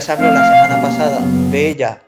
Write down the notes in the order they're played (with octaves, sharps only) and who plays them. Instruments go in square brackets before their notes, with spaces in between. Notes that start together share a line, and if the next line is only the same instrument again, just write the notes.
[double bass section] A2 F3 A3 C4 [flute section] F5
[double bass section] B2 G3 A#3 C#4
F#2 C#3 F#3 B3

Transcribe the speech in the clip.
se habló la semana pasada de ella